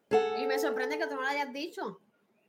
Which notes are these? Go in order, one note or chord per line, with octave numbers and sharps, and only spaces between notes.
G#4 A4 F#5